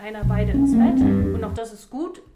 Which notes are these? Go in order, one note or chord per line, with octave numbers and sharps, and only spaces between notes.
B1
C#4
A#3
C4
G2
F2